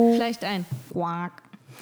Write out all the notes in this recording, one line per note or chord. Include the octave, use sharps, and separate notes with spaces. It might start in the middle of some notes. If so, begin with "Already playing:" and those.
Already playing: A#3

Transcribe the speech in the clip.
Vielleicht ein Quack.